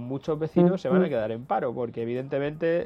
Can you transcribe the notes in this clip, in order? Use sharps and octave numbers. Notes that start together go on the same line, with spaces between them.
F3
F#3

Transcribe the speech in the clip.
muchos vecinos se van a quedar en paro, porque evidentemente